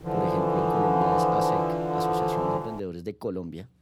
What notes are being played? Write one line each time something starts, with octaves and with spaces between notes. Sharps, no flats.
D3 E3 F3